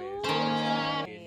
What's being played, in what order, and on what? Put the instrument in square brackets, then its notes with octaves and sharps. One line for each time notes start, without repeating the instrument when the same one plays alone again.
[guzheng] D#3 C5 [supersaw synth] A#3 G#5 [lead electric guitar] C#4